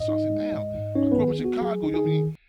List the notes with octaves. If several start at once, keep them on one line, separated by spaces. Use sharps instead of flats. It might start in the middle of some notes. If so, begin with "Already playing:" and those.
Already playing: G#2 D#5
D#4
G#3
G#2
G#2
C#4 D#4 C#5
B3 B4
D#3
G#4
B3
F#4
F#3 G#4
D#4
G#4
D#3